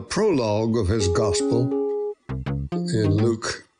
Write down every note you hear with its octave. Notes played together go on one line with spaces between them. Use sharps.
G#4
G#4
C#4
G#4
C2
C#2
F3
D#3
A2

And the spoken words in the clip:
prologue of his gospel, in Luke